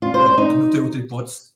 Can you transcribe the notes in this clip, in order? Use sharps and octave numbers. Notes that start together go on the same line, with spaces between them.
F4
C5
C5
D#4